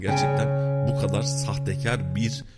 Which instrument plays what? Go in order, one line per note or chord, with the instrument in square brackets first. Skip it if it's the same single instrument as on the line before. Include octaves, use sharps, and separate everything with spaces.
[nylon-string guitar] C#3 C#4 G5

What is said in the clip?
gerçekten bu kadar sahtekar bir